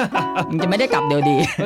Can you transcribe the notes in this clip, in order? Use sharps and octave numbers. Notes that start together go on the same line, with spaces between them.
C#4 E4 F#4 B5
D#4 F#4 D5
A#4 A5 B5
C#5 G5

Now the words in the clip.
มันจะไม่ได้กลับเดียวดี